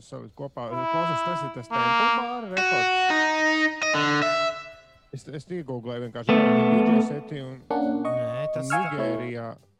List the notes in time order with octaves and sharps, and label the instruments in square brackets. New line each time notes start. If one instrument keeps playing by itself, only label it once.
[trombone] E4
A#3
[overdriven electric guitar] F#4
D#4
D#5
D3
E5
[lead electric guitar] A3 B3
[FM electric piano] A#3 C#4 D4 F#5
D#5 C#6
F5 G#5 C#6 E6 F6
A3 E4 C#5